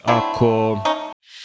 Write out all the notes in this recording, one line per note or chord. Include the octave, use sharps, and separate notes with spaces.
D#3 F#3 A3 C4 D4 E4
C#4 D#4